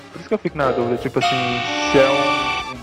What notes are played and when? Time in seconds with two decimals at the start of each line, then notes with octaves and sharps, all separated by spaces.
0.63 A#1 F2
1.22 F#4 G4 F5 C6 D#6
1.68 D4 A5 D6